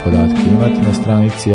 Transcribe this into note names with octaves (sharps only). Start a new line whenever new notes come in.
A#3
G#3
A#3
G3